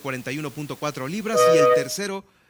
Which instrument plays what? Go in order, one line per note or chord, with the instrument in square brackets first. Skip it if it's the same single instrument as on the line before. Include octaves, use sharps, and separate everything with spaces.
[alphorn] B4 [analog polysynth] D#5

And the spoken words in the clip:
41.4 libras. Y el tercero